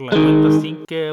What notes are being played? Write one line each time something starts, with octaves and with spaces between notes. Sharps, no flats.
D#3 G#3